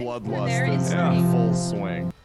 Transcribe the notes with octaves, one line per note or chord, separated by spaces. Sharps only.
C3 F3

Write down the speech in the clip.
bloodlust is is in swing. full swing.